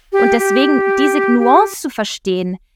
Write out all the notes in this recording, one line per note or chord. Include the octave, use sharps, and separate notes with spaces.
G4
G4
G4